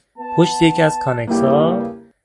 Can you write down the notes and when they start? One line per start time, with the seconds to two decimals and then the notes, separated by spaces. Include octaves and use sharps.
0.18 B3 A5
1.27 G2 C#3 A#3 E4 G4